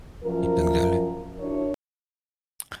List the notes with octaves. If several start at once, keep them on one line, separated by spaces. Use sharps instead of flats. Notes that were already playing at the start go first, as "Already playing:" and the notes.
F#2 F3 A#4
D4 E4 F#4 A#4 C#5